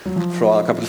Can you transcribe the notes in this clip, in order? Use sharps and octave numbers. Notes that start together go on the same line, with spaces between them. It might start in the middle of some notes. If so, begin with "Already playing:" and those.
F#3
F3